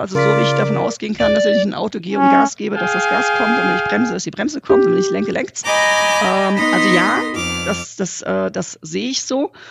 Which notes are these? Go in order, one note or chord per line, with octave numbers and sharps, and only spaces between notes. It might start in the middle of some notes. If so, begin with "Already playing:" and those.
C#3 F4 A#4 D5 B6
D5
C#4
G#4 F5 G5 G#5
G4
D#5 G#5 A#5 B5 D6 G6
B3 D#4 B5 C6 D#6 A#6
F2 D6 F6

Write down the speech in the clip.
Also so wie ich davon ausgehen kann, dass wenn ich ein Auto gehe und Gas gebe, dass das Gas kommt und wenn ich bremse, dass die Bremse kommt und wenn ich lenke, lenkt's. Ähm, also ja, das, das, äh, das sehe ich so.